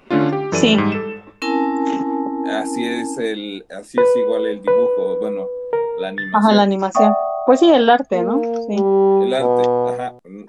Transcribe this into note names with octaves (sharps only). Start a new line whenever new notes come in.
D3 A3 C#4 D4 F4
G4
F#2 E3 A4 D5 D#7
G#2 G3
A4 E7
C4 C#4 E4 A#4 G#5 A5
B4
B4
A#4
A6
D5 E5 F#5 G5 C#6 D#6
A#3
G3
B2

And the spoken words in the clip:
sí. Así es el, así es igual el dibujo, bueno, la animación, Ajá, la animación. Pues sí, el arte, ¿no? Sí. el arte, ajá,